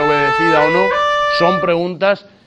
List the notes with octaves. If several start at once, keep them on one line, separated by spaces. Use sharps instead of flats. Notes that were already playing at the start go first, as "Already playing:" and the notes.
Already playing: A4
B4
D5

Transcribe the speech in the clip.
obedecida o no, son preguntas